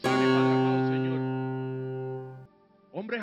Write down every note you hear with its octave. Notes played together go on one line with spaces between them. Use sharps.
C3 C#5